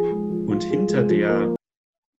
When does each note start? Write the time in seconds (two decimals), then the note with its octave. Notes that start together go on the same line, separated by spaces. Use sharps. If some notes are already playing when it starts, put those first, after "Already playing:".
Already playing: F3 G#4
0.11 G#3
0.30 F3
0.51 F4
0.70 G#4
0.89 G#3
1.09 F3
1.28 A#3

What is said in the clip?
Und hinter der